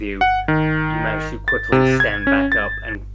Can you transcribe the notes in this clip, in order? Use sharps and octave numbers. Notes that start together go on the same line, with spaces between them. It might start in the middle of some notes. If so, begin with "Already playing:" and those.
F#5
D#3
A6
C3
G#6
C#4
A6